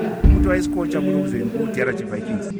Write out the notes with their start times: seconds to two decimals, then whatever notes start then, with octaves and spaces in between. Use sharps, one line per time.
0.24 A#3 D4